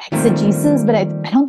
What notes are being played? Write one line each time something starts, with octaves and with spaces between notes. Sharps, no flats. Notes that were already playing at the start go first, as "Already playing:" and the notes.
D#3 F3 G3 A3 A#3 C4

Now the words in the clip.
exegesis, but I, I don't